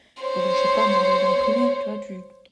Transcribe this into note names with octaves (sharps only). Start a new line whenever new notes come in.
C5 C#5